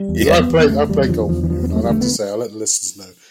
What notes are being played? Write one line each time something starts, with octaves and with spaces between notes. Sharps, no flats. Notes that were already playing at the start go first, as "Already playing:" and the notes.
Already playing: G3
E2
E2 G3
B3
E2
B3
D3 A3
E2 G3
D3 F3
E2 F3
E3
G2 F3
B3
G2
A3
G3
D3 A3
B3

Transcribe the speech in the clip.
Yeah. I played. I played golf with you, and I'll have to say, I'll let the listeners know